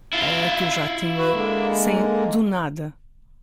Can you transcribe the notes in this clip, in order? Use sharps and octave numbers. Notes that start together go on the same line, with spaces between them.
E4 F4
F#4 B4
D3 G#3 A#3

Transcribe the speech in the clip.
a que eu já tinha sem do nada.